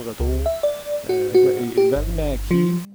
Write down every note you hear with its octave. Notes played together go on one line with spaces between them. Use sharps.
C#2
E5
D5
F#4
F#4
G4
G1
F3